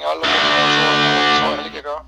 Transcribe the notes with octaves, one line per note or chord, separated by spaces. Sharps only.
D2 D3